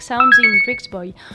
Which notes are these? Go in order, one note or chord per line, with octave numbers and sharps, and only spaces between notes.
E6
G#6
C#7